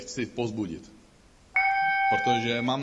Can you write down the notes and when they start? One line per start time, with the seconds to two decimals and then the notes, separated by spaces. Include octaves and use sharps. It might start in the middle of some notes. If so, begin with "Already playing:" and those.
1.56 G5 C#7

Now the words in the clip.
chci pozbudit, protože mám